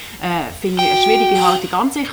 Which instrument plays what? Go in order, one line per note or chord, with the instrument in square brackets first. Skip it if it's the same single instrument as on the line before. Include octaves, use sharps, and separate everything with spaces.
[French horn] F#4 [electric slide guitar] G5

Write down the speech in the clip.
äh, finde ich, eine schwierige Haltung an sich.